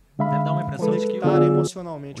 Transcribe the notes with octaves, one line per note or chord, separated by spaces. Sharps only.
D3 G#3 E5 F5 B5
G#3 A4 B4
D3 B3 F4 G#4 D5 E6